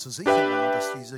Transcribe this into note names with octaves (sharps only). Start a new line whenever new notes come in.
D4 G4 B4 E5 G5